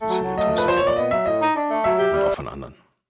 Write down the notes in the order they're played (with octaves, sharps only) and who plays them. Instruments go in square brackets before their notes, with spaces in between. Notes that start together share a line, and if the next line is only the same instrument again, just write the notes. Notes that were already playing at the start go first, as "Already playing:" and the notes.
Already playing: [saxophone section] A3 [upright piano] A4
[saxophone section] F#3
F#3
[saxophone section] A3 [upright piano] D#5
[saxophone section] F3
[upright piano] B4
[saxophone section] A#2 [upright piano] C5
[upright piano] C#5
[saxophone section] A#2 [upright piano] D5
[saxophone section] B3 [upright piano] D#5
[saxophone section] F#3 [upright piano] E5
[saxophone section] A2 [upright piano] D#5
[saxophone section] D#4
D4
A3
[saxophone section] F#3 [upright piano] E5
[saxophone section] G4
G3